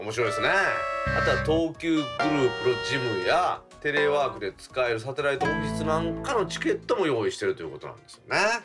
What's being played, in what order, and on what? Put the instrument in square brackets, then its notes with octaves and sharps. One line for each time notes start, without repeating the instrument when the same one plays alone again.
[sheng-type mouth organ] D5 [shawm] E5
[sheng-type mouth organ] C#5 D5
[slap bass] C2 G#2 [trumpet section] A3 C4
[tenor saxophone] D5
[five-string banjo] F#3 G4 F5 [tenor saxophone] A#4
[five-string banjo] G3 C5
[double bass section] A1 E3 A3 [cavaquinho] E4 F#4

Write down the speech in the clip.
面白いですね。あとは東急グループのジムやテレワークで使えるサテライトオフィスなんかのチケットも用意してるということなんですよね。